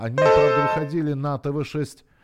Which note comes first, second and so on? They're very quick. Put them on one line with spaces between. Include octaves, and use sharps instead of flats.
C5 D#5 A4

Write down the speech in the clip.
Они, правда, выходили на ТВ-6